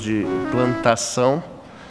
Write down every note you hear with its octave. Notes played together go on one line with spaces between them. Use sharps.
C#3 C#4 F#4
D#4
E4